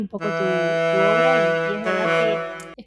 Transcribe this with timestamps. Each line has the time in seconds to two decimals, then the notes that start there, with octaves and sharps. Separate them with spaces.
0.21 E3
1.85 F#3
2.05 E3